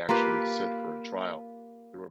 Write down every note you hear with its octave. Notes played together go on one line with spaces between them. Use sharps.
A#3 F4 G4 B4